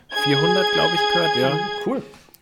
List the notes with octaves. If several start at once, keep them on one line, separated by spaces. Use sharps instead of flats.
G#4 G#6